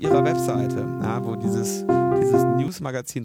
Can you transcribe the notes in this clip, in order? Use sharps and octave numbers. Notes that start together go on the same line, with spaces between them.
G4
C3 F4
C3
G3
G3
C3 F4
G4
C3 F4